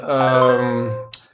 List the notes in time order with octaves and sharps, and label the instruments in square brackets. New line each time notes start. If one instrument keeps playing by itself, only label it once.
[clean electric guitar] F#5
C5
B4
C6
C5